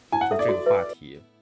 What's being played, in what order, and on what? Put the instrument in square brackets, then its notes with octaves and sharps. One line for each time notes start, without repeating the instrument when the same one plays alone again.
[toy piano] E4 [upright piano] G#5
[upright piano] F#5
[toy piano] A4 E5
[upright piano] D5
[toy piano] F#4
B4 E5